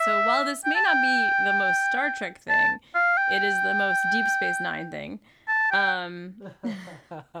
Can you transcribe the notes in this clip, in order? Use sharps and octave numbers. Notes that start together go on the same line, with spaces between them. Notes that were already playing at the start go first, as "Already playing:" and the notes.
Already playing: E5
G5
A5
G5
A5
F5
G5
A5
G5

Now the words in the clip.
So while this may not be the most Star Trek thing, it is the most Deep Space Nine thing. Um,